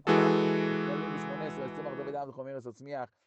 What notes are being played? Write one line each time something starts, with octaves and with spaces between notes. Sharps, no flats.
E3 G#3 F#4 G#4 A4